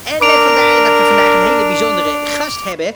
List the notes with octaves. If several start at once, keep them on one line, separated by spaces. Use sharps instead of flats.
D4 A#4 D6 D7 F7